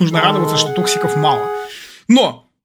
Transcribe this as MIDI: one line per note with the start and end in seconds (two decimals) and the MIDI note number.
0.12 0.64 51
0.12 0.64 56
0.12 0.64 69
0.65 1.68 68
0.65 1.64 78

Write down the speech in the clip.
нужно радоваться, что токсиков мало. Но